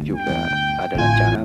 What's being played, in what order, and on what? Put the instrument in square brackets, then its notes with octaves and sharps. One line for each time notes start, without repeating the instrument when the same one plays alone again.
[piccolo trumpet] G5
[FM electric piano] A1 F4 [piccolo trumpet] G#5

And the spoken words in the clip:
juga adalah cara